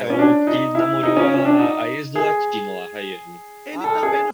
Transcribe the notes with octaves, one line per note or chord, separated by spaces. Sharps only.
C#4
D4
D#4
E4
D#4
C#4
C#4
D4
D#4
G#4
A4
G#4